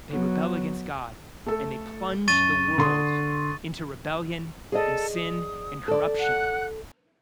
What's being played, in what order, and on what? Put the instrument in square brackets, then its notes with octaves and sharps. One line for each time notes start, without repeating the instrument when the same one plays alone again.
[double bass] F#3 B3
[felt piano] A3 A4
[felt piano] F#2 [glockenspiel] C#6 A6 D#7
[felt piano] D3 C6 D#6
[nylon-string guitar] G#4 D5 D#5 [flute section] A4
[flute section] D#6
[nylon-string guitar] A4 D5
[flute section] F#5 F#6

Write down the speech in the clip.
They rebel against God, and they plunge the world into rebellion and sin and corruption.